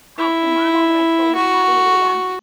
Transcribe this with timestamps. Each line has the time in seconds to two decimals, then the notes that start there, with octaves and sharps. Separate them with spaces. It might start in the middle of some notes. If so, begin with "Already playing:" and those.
0.18 E4
1.36 F#4